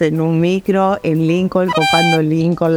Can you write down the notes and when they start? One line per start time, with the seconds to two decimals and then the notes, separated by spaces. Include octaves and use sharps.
1.68 B5
1.74 D#5
1.80 G5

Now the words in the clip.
en un micro en Lincoln, copando Lincoln,